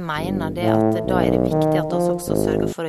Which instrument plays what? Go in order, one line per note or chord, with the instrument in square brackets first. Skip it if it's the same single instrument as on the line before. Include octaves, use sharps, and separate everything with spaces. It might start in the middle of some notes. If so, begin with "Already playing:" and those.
[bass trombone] G1
A2
B1
D#3
F3
G#1